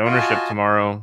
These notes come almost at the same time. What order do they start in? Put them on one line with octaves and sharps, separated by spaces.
F4 F#4 D#5 A5 G#5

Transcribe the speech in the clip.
ownership tomorrow